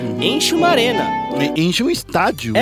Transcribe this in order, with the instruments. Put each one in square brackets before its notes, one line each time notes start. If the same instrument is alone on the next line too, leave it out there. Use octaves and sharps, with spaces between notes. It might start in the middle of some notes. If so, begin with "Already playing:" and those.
Already playing: [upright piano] B2 F#3 B3 D#4
[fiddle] G#4
[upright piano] C3 E3 G3 A#3 D4 [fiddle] G#4
[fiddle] A4
[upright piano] B3 D4 F#4 B4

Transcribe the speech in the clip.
enche uma arena. Enche um estádio, É.